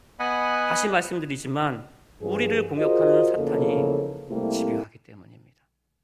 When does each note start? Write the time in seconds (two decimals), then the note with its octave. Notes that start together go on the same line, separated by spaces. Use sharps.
0.20 B3 D#5 F#5 G#5 B5
2.21 G2 F3 G#4
2.78 F4 F#4 G#4 A#4 C5 D#5
3.35 E2 C#3 F3 A#3 D#4 A4
4.29 C3 G3 A3 A#3 C4 E4